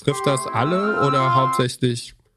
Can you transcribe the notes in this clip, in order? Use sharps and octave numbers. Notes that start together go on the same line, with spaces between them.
G4 C6
A3
C4 E4 G4
A3 E6
C4 F4 F6
C4 E6
F4 C6
C4